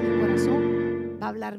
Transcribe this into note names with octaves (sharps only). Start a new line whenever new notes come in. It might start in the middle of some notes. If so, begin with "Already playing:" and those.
Already playing: F#2 A#2 C#3 E3 A3 D4